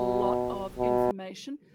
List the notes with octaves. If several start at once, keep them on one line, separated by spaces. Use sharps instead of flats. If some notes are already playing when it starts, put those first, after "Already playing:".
Already playing: B2
B2